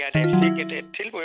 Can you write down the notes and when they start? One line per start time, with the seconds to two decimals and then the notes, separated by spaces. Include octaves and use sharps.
0.15 D#3
0.24 F4
0.33 F#3
0.42 E4